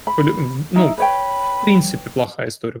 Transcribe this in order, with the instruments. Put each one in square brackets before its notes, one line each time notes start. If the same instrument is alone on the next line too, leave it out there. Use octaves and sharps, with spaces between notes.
[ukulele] B5
D#4 E4
[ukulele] B4 C#5 G5 [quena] B5